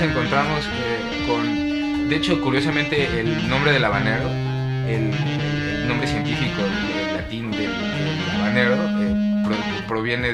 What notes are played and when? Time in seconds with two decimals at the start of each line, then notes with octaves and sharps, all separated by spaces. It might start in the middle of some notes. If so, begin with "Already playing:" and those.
Already playing: D#3
0.25 G3
0.32 G#3
0.71 A#3
1.12 D4
2.72 D4
2.99 F3
3.26 D#3
3.38 F3
3.52 G3
3.65 D3
3.93 C3
5.12 D3
5.26 D3
5.39 D3
6.25 D3
6.32 D#3
6.46 F3
6.59 G3
6.72 G#3
6.83 D4
6.93 D#4
7.52 D4
7.66 A#3
7.80 G#3
7.93 D3
8.06 D#3
8.19 F3
8.33 G#3
9.53 A#3
9.61 G#3
9.70 G3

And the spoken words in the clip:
encontramos eh, con, de hecho, curiosamente, el nombre del habanero, el, el- el nombre científico, el, el latín del, del habanero, eh, pro- proviene